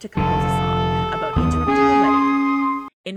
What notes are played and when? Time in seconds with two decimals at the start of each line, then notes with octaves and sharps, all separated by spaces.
0.17 F1 F2 D3 A4
1.36 D#2 B3 D#6
1.68 C#4 G#4
2.04 C6